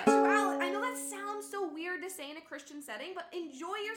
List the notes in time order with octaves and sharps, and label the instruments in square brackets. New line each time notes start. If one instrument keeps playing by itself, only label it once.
[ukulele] C#4 A4 C#5 G#5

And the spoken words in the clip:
sexuality. I know that sounds so weird to say in a Christian setting, but enjoy your